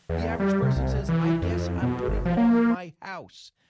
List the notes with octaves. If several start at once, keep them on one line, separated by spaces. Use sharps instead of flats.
E2
G3
C3
C2
E3
F2
B2
G#1
F3
A#3